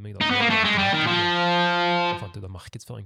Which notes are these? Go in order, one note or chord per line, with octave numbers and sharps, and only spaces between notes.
D#4
B3
A#3
A3
G#3
G3
D#3
F3